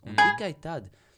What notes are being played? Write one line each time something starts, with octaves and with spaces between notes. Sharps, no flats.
G#4